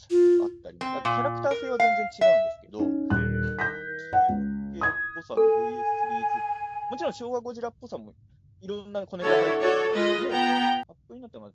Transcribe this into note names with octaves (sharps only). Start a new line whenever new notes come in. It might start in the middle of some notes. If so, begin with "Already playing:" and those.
F4
C4
A#2
A#4
F5
E5
C#4 D#4
D#1 F#6
G6 A#6 B6
F#5
C#2
D#6 G#6
A4 G#5
D3 E4 F#4 A4 C#5
F#4 A4 C#5 D5
G#3 F4 B4 D#5
B3 G5 A#5